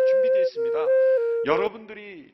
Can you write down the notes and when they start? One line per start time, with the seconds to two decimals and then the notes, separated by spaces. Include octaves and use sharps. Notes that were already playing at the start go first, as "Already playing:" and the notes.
Already playing: C5
0.55 A#4
0.86 C5
1.17 A#4
1.47 A#4